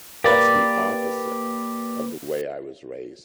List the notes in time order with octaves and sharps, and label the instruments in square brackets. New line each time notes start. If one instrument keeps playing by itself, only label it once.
[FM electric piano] A#3 B4 [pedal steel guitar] G4 D5